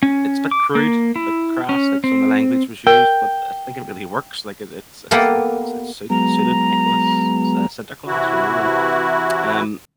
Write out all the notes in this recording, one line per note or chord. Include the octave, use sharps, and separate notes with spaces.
C#4
D6
A#3
E4
C#4
C4
A#4 G5
A#3 B3 G4 A4 A#4
F#3 G#3 B3 A#5
C3 E3 E4 F#4